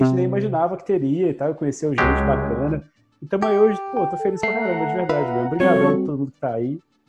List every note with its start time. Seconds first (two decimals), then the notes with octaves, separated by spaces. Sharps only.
0.01 C3
1.98 C#2 F#3 G#3 G4
3.42 G4
3.97 G5
4.19 A4
4.43 A3 F#5 A#5 C7
5.10 F4 B4 E5
5.60 F3 G3 C4 C#4 F#4 A4 C#5 C#6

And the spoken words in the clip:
a gente nem imaginava que teria e tal. Conheceu gente bacana. Então aí hoje, pô, tô feliz pra caramba, de verdade mesmo. Obrigadão pra todo mundo que tá aí.